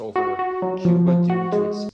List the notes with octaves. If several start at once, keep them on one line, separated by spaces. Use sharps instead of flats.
F#4
F#4
F#3
F3
F3
F#4
G#3